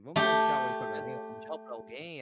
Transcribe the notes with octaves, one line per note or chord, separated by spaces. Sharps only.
A3 G4